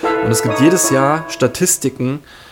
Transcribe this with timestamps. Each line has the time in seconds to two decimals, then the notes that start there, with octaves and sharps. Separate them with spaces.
0.03 E4 A4 B4 E5 F5
0.46 D#4 C#5 D#6
0.84 E4 C#5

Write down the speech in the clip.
Und es gibt jedes Jahr Statistiken,